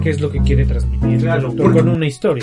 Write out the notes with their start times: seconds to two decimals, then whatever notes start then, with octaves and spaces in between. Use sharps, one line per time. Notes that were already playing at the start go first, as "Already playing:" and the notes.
Already playing: F#2 D3 G3
0.37 C2 B2 G3
1.02 B2 A3 C4 E4
1.66 B2 G3 B3 E4